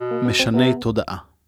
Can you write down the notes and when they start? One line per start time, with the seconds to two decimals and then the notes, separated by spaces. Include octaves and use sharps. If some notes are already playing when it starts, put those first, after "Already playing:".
Already playing: B2
0.11 A#3
0.25 B3
0.39 C4
0.54 C3 B3